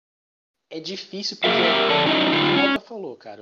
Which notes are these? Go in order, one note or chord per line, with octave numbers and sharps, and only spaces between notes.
A#3 F#4 G#4 A#4 E5 F5
G4 A#4 E5
F2 C#4 A4 D5 A5
F#3 C#4 D#4 E4 D#5
D3 D#4 F4
C#4